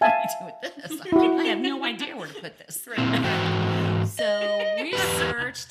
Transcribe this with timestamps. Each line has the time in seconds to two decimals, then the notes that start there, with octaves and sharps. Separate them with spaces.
0.01 E5 F5 G#5 A5
1.12 E4 F#4
2.98 A#2 C4 E4
3.23 G#2 E3 F#4 C5 G5
4.19 D#5
4.93 E2 G4 B4